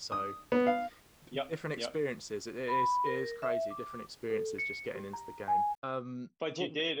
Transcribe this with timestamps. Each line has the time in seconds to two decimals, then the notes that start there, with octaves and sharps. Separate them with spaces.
0.12 D#6
0.52 B3
0.66 F5
2.68 B5
3.07 A#4
3.42 E5
3.70 D6
4.30 A4
4.58 C#7
4.95 G4
5.13 A#5
5.48 G#5